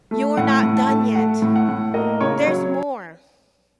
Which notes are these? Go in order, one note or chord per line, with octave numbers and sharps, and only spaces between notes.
A3
A2 F#5
A2
A5
A3
A3 F#5
A2
F#5
A2
A#3 D#5
C#3 C#5
F#3 C#5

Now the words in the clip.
You're not done yet. There's more.